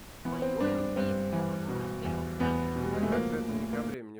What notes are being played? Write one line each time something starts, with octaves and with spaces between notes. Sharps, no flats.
E3 B3
C4
G2 D4
D4
G2 C4
E3
B2
E2
E2 B3
B2
G3
G#3
A3
F3 A#3
A2
A#3